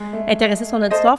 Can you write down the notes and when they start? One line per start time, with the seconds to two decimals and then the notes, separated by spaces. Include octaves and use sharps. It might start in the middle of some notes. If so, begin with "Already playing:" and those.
Already playing: G#3
0.13 A3
0.90 A4 C5 D#5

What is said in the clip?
intéresser son auditoire.